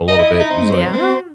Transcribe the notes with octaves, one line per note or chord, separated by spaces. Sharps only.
D#5
E4
D#4
C4
C4